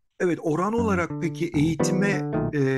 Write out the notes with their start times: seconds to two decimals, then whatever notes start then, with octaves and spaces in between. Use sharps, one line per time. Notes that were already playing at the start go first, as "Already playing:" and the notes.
0.78 F#2
1.10 D3
1.54 E1
1.80 D#3 F3 G3 B3
2.13 D3
2.33 B1 A#2 D#3 A3